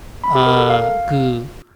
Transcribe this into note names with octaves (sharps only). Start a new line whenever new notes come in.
B5
G4
A#4
A4
F5